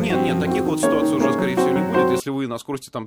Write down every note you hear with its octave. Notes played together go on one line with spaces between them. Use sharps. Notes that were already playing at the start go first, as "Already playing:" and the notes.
Already playing: F3
C4 F#4
F3
C4 F#4
D#3
A#3 C#4 G#4 C#5
D#3
A#3 C#4 G#4 C#5
F#3
C4 F#4 C5
F#3
C4 F#4 C5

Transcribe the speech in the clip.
Нет, нет, таких вот ситуаций уже, скорее всего, не будет, если вы на скорости там